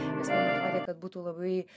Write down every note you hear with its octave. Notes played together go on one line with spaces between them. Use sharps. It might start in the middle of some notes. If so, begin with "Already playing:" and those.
Already playing: C3 D#3 A3 D4
D5 F5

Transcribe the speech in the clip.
nes mum atrodė kad būtų labai